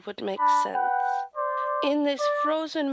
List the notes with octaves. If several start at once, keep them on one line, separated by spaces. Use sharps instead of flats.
D4 B5
B4 F#5 G5
C5 D5
D5